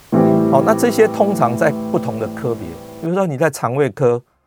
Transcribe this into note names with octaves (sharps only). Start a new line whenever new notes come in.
A2 E3 G3 C4 G4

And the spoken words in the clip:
好，那这些通常在不同的科别，比如说你在肠胃科，